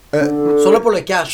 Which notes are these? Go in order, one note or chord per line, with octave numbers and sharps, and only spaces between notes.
D3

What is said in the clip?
Euh, Ils sont là pour le Ils cash.